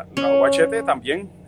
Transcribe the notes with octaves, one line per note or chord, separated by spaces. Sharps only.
C#4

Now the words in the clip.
UHT también